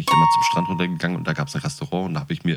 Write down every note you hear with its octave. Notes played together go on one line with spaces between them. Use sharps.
A#5 C#6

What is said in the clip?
ich immer zum Strand runtergegangen und da gab es ein Restaurant und da habe ich mir